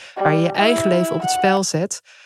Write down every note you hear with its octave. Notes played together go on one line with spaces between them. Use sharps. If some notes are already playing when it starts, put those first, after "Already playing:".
G3
E4
F#5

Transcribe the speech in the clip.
waar je je eigen leven op het spel zet.